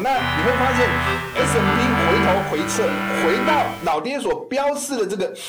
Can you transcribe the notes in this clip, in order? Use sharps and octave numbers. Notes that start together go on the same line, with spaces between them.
E2 C3 E3 G5 C6
E5 A5
G4 C5
E2 D3 G3 E4 A4
D4 G4
E4
A2 G3
D4
E4
E4 A4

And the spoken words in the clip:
那你会发现 S&P 回头回撤，回到老爹所标示的这个